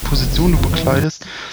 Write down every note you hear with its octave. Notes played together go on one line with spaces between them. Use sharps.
D#1
F1
G1
D#1
F2
E3
G2